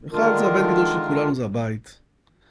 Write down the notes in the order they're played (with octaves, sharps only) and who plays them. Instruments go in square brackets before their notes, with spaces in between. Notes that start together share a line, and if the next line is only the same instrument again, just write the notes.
[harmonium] D3 D#3 G#3 D4 F4 A#4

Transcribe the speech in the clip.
אחד זה הבית גידול של כולנו, זה הבית.